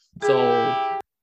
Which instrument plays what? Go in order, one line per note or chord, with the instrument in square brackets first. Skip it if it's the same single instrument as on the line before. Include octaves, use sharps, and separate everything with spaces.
[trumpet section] E4 G4 [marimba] G#4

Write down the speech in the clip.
So